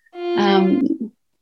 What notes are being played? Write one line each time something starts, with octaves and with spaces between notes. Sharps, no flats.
F4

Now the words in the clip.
Um,